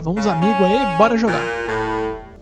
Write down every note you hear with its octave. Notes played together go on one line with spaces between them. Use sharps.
C#3
C#4
A#2
A2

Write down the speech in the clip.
vamos amigo aí, bora jogar.